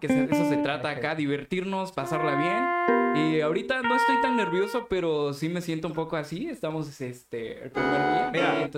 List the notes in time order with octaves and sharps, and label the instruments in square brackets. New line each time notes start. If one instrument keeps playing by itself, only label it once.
[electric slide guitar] C4
D4
[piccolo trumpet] F4
[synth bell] B3 G4 A#4
[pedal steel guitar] A#4
[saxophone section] D2 B3 G#4 F#5
D3 E3 C#4 E4 A#4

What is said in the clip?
Que eso se trata acá, divertirnos, pasarla bien. Y ahorita no estoy tan nervioso, pero sí me siento un poco así. Estamos, este, el primer día. Mira,